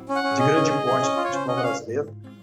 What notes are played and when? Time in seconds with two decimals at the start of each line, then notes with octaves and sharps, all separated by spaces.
0.09 C#4
0.16 F#5
0.24 C#4
0.39 G#4 D#5
0.55 C#4
0.70 G#4
0.86 G#4
1.01 C#4
1.16 F4
1.24 C#5
1.33 C#4 C5
1.47 C#4 D#5
1.57 F#5
1.63 C#4 F5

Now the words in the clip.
de grande porte do futebol brasileiro,